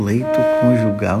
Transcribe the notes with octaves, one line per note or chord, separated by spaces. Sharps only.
D#4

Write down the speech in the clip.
leito conjugal